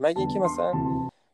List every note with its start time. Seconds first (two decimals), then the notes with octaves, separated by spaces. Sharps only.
0.16 E2 D3 G3 A5
0.45 C6
0.73 D2 C3 E3 A5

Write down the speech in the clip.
مگر اینکه مثلا